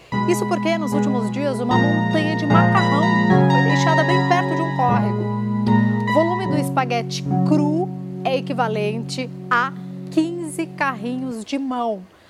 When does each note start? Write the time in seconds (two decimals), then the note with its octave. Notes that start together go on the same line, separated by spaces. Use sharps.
0.12 B2 G#3 B5
0.92 B2 G#3
1.70 A#2 F3 G#3 A#5
2.11 A#5
2.50 A#2 F3 G#3 A#5
2.77 B5
3.03 A#5
3.30 C#3 F#3 G#5
3.50 A#5
3.70 B5
3.81 B5
3.89 A#5
4.09 C#3 F#3 B5
4.88 A#2 G#3
5.67 A#2 G#3 A#5
6.07 B5
6.46 C#3 F#3
7.26 C#3
7.31 F#3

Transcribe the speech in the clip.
Isso porque nos últimos dias uma montanha de macarrão foi deixada bem perto de um córrego. O volume do espaguete cru é equivalente a 15 carrinhos de mão.